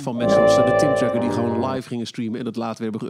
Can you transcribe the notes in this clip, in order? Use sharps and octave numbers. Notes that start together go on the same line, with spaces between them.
A1 C4 D5
G2 A#2 G#3